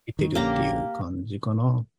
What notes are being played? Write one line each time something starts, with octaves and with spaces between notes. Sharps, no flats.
D#3
A#1 D3 A#3 C#4 G4 A#5